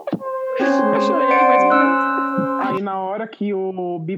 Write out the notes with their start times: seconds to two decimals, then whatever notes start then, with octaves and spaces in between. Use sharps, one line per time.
0.22 C5
0.60 C4 C#4 C#5
1.30 D5 F#5 D7
1.70 C#4 E6 F#6
2.32 C5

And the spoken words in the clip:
eu chorei mais uma vez. Aí na hora que o B.